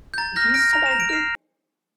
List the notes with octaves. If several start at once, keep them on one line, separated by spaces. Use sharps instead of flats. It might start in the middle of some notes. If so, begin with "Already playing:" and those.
G6
A#5 A6
F6 G6 A#6
F6 A#6 D7
A#5 F7
A#5 E7
D7
F6 C7 E7